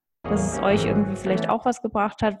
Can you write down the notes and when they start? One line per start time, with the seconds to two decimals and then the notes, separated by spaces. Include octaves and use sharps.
0.24 A1 E2 A#3 G#4 C#5 D#5
0.52 G3 A#3 C#4 E4 F#4
0.69 G#1 D#3 E3 F#3 C4 G#4
0.96 F#3
1.26 E3 A3 B3 C#4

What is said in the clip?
dass es euch irgendwie vielleicht auch was gebracht hat.